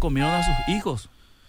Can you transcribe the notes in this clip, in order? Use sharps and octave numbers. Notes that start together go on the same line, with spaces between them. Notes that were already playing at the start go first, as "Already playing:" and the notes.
F5 G#5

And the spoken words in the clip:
comieron a sus hijos,